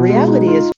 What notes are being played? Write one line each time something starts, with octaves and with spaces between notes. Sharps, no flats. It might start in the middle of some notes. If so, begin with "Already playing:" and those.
Already playing: B2
G#3
D#4
F4